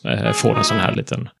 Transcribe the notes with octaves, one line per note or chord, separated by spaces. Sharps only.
F3 A3 D4 F#4 G#4 A#4
D#4
E4